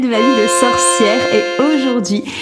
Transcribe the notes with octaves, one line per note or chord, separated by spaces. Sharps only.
F4 C5